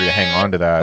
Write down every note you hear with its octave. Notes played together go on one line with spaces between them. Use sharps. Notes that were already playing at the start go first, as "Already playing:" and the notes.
Already playing: C#4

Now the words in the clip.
you to hang on to that?